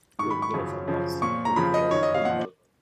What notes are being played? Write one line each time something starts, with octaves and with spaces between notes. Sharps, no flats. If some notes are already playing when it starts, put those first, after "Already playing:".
G#2 D#3 C#6
B5
C#6
F#2 C#3 F3
F#2 C#3 F3
A#2 F3 C#6
A#5
F2 C#3 F3 B5
D#5
F#2 D#3 C#5
D#5
F5
A#2 F3 F#5